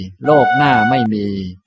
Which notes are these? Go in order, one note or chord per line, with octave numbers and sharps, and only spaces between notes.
F#5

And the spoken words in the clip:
โลกหน้าไม่มี